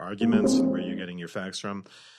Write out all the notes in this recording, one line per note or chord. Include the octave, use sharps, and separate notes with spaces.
A#3
G#3
C4